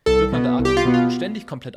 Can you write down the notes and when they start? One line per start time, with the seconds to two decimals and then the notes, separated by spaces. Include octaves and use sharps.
0.06 C2 A4
0.32 B2 B3
0.59 C2
0.65 G4
0.77 F4
0.85 B2 B3
0.94 F4